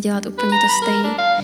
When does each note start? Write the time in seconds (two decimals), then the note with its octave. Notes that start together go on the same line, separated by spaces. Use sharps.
0.38 B4
0.52 A#5
0.69 B5
0.82 A#4
1.03 D4
1.18 F5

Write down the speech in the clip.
dělat úplně to stejný.